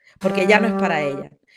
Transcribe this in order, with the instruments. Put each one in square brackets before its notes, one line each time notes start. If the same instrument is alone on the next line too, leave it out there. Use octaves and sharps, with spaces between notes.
[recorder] G3